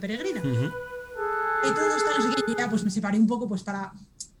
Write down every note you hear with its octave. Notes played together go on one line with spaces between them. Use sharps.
B4
G#4 A4 G#5 F#6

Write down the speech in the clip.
peregrina. Ahí todo está, no sé qué, yo ya pues me separé un poco pues para